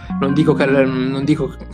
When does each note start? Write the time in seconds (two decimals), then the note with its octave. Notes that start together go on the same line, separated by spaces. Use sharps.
0.10 F#3
0.29 C4
0.48 D#3
0.68 C4
0.87 D#3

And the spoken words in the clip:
non dico che, non dico